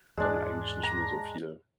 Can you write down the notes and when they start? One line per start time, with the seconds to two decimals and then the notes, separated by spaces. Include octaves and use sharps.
0.17 E2 G#2 G#3 D4
0.83 A#5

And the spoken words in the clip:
dann eigentlich nicht mehr so viel.